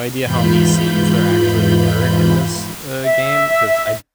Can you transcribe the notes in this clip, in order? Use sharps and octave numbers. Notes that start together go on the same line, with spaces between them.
E2 G#2 E3 F4 B5 G6
E5